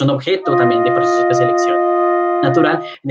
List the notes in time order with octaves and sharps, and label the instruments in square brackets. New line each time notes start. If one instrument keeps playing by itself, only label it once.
[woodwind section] F4 D#5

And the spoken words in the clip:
son objeto también de procesos de selección natural. En